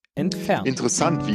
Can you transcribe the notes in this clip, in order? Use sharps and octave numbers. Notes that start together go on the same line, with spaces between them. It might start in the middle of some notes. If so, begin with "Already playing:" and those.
E3 F#3 G#3
C#3 B3 D4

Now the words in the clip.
entfernt. Interessant, wie